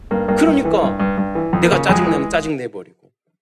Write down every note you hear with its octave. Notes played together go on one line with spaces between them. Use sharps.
G2 A#3
G2 A#3
G2
E3
G2
G2
G2
E3
F2
A#3
C#3
F2 G#3
E3